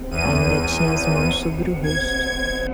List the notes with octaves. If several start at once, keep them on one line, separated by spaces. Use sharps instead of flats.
E2 D#7
G#6